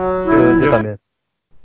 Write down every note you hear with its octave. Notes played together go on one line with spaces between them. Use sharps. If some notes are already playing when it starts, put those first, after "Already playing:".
Already playing: F#3
E4
E4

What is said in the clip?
Yo- yo- yo yo sí. también.